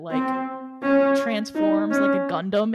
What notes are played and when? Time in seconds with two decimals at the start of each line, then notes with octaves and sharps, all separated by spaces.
0.11 C4
0.83 C#4
1.55 D#4
1.91 C#4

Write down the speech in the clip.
like transforms like a Gundam